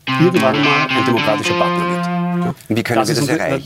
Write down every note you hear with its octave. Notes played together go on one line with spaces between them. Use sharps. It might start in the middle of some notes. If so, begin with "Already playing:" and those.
C3
A2
A2
C3
C3
D3
F3